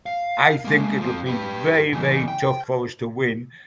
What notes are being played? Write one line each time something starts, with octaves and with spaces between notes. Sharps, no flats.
F5
G#3 A#3
F3 C4
G4 B4
C#3 E3
G5